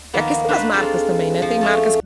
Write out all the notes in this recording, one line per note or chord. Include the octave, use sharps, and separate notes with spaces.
D#3 F3 A#3 B3
D4 D#4 F#4 G4 B4 C5
G#3 C4 F4 A4
F3
A3 C#4 A4